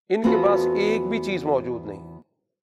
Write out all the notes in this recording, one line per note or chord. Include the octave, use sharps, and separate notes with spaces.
E2 B3 C4 F4 F#4 A4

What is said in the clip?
ان کے پاس ایک بھی چیز موجود نہیں ہے۔